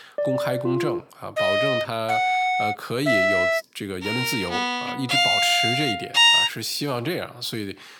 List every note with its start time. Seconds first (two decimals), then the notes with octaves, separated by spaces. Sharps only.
0.18 D5
0.65 F4
1.36 D#5
2.09 F#5
3.06 E5
4.02 A#4
4.50 B3
5.09 F5
6.14 A#5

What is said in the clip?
公开公正啊，保证它呃可以有这个言论自由啊，一直保持这一点啊，是希望这样，所以